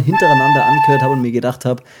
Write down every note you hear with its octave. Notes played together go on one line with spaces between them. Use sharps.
A5